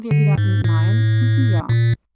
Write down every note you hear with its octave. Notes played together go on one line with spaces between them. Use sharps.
D3
G#2
A2
A#2